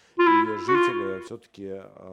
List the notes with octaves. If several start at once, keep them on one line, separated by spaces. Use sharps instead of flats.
F4
E4
F#4
F4